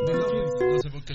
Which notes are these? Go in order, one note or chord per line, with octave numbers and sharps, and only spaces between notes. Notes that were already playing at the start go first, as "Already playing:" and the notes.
Already playing: B4
B3
F#4